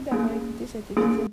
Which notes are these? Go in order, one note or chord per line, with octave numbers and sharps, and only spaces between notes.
A#3 C#4 G#4
A#3 C#4 G#4